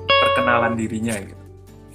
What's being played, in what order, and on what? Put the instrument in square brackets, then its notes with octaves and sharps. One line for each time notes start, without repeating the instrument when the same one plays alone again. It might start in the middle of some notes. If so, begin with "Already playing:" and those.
[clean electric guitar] C#5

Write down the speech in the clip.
perkenalan dirinya gitu.